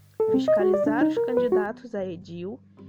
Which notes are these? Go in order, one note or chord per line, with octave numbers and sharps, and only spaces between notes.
A4
C4
D#5
F#4
D5
D4
D#4
A#4
B4
F#4